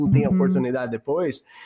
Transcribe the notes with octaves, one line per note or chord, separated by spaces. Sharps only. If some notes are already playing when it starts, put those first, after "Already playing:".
G3
C3
A3
G3
F#3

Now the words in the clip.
não tenha oportunidade depois,